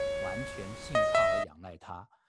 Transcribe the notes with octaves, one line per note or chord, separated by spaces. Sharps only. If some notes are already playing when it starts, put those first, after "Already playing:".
Already playing: C#5
D#5
E5